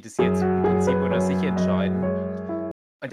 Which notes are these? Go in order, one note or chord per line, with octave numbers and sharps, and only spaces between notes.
F#2 G#4
F#4
F#2 G#4
B4
F#2 C#5
F#2 D#5
G#3 C#5
E4